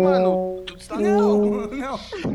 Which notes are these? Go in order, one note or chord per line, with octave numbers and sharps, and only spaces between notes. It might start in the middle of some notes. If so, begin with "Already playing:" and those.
Already playing: F#3
G#3